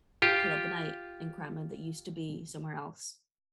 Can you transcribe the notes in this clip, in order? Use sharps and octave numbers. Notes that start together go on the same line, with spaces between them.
F4 G4